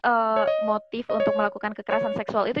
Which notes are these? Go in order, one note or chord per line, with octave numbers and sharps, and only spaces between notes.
C#5
D#5
D#5
C#5
C#5